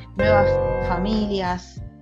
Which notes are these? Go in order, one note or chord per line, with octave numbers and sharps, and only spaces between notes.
F#1 B2 C5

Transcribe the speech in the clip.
nuevas familias,